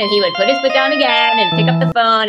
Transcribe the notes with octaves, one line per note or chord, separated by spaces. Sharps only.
C6
F5
D#5
A5
E3